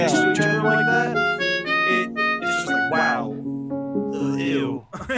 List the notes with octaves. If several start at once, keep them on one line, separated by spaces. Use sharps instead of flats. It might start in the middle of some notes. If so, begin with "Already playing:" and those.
Already playing: D#3 F#3 A#3
D#4 F#5
D#3 G#5
A#3 F#5
F#3
G#4 F5
F3 C#5
C#4 D#5
A#3
G#4 D#5
F3 F5
C#4 F#5
A#3 G#5
C#3
C#3
C#4
G#3
C#3
C#3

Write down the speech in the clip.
next to each other like that. It it's just like wow, Uh, ew.